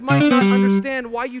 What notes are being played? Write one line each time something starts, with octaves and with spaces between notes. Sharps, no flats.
C#3
D4
B3
G3